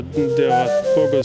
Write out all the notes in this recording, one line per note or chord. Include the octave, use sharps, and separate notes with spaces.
A#4
A#4
F#5
D5
C5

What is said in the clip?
at det har pågått